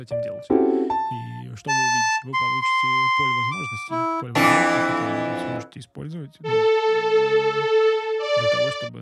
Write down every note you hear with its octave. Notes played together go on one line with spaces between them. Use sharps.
D5
C4 C#4 E4 F#4 G4 A4
A5
A5
C6
C6
D6
E4
F2 E3 D4
A4
D5